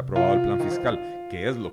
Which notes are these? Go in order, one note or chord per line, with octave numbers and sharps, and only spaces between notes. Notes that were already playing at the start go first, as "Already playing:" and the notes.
Already playing: C3
F4
D#3
F3
D#3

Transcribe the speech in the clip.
aprobado el plan fiscal, que es lo